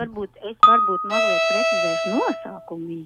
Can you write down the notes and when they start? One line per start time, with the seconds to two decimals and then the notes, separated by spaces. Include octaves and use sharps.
0.63 D#6
1.11 E5